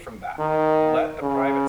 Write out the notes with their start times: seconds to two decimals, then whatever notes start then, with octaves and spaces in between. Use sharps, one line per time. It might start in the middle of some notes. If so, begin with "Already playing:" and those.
0.39 D#3
1.22 C#3